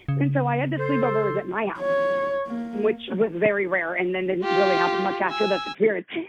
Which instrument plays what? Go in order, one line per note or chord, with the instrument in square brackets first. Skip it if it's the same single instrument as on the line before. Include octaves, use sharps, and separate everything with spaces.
[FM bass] C#3
[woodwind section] A4 C5
[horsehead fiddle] C#5
A#3
[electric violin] F4 G4
G#5 E6